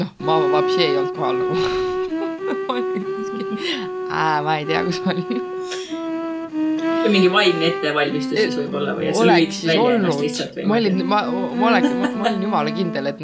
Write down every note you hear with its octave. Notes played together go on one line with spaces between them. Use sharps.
F#4
F#4
E4
G4
F#4
G4
F#4
G4
F#4
E4
D#4
E4
F#4
G4
C4
B3
G3
F#3
G3
A3
B3
C4
B3
B3
A3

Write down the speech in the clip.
noh, ma vapsi ei olnud kohal nagu. ma olin kuskil, ma ei tea, kus ma olin. Mingi vaimne ettevalmistus siis võib-olla või et sa lülitasid välja ennast olnud lihtsalt, või ma olin, ma, ma oleks, ma olin jumala kindel, et